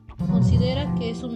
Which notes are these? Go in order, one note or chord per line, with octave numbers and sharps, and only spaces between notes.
F3
F#3
B2
F2
F3